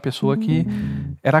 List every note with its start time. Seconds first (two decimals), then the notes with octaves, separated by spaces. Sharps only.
0.22 G#3
0.36 A3
0.50 E2 B2 B3
0.66 G#3
0.81 E2 C#3